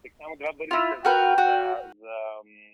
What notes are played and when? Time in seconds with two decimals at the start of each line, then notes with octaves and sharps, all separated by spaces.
0.71 E4 F4
1.05 F#4 A#4 B4 G5
1.38 F#4